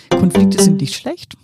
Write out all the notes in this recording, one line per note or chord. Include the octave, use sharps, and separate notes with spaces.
F3 C4
G2
G3